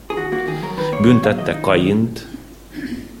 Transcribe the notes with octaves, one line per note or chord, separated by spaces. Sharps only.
G#4
D#3 F#4
A#3 F#4
D#3 G#4
F#3 A#4
D#3 B4
A#3 C#5
D#3 C#5
F#3 F5
D#3 D#5
D#4
D#3